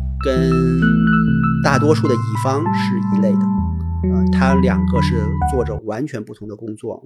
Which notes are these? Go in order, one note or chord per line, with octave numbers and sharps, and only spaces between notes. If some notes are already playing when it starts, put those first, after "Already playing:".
Already playing: C2
E6
E3
E6
A3 F#6
F#6
E6
C3
E6
A2 E6
C6
A2
B5
G3 A5
G3
E2
F#3
E2 B5
D3 B5
D2 F#5